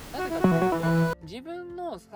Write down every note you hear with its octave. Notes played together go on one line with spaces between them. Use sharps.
F#4
E4
F#3 F#4
E3
F#3
E3
E3 B4